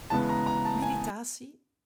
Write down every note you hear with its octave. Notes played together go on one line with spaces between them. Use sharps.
C#3 E3 G#3 B3 A5
A#5
A#5
A5
G#5